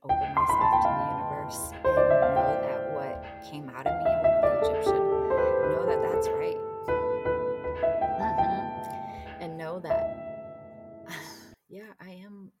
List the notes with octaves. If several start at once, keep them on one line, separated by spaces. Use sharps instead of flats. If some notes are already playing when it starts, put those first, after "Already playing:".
G5
C6
B5
A5
G5
F5
C5
D5
E5
F5
G5
F5
E5
E5
D5
A4
G4
A4
C5
B4
B4
A4
A4
B4
B4
B4
E5
G5
A5
G5
E5